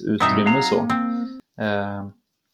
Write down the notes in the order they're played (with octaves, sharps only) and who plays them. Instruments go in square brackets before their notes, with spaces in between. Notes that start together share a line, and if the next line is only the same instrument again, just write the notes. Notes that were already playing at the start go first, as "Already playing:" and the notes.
[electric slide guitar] G2 B2 B3 [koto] C4 D#4 E5
[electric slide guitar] F#3 F5 A#5
A#3
[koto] C4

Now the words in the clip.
utrymme så. Eh,